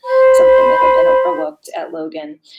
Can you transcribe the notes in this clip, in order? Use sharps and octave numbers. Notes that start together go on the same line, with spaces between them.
C5 B5